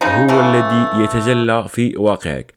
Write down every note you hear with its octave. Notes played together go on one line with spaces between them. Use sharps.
C#3 G#3 D#4
C#3 E3 A3